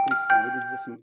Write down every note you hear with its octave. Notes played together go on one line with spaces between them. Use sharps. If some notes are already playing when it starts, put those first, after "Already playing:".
Already playing: G5
F6
G5 G6